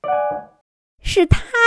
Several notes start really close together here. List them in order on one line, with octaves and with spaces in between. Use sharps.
D5 F#5 G#5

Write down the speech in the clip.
：“是太